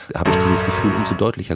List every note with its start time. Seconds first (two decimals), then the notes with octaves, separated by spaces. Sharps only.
0.25 A1 F#2 A4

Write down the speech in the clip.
habe ich dieses Gefühl umso deutlicher